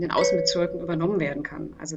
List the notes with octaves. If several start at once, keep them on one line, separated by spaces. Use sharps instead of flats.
B4 C#5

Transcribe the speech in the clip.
den Außenbezirken übernommen werden kann. Also